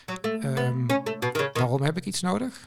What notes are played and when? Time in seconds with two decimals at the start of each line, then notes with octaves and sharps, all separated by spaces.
0.08 F#3
0.24 A3
0.57 B3
0.90 C#4
1.06 A3
1.22 B2
1.35 D#3
1.39 C#3
1.56 D#3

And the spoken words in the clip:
ehm, waarom heb ik iets nodig.